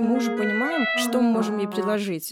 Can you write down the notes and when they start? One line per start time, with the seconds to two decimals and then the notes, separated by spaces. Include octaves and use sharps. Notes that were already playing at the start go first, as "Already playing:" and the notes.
Already playing: A#3
0.14 G#4
0.36 B4
0.64 F#5
0.71 E5
0.95 B3
1.04 A#3
1.33 F#3
1.38 G#3
1.71 F#3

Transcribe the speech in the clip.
мы уже понимаем, что мы можем ей предложить.